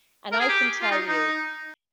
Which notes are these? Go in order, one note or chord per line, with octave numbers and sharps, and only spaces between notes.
A#4
G#4
G4
F4
D#4
D#4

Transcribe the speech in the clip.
And I can tell you,